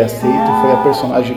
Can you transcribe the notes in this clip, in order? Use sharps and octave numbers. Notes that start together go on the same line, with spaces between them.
A3 G#4 G5 A5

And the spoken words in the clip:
aceito foi a personagem